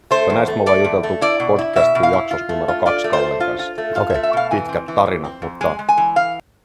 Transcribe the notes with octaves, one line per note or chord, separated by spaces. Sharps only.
A3 C5
E2
A3
A3 D5
E2
A3
E4 D5
B2
E4
B2 E5
B2
F5
E4
F4
A3
F4
F4 D5
A3
C5
A3
F4
F4
A3
F4 F5
E5
A3
E5
B2 F5
E3 G#5
C4
E3
F2
C4
F2
G#3 G#5
G#3
G#5
E3
F5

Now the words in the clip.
Mutta näistä me ollaan juteltu podcastin jaksossa numero kaksi Kallen kanssa. Okay. Pitkät tarinat, mutta